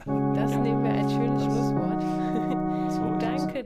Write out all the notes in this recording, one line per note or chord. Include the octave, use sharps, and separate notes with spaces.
C#3 G#3 C#4 F#4
D#3 F#3 D#4 F#4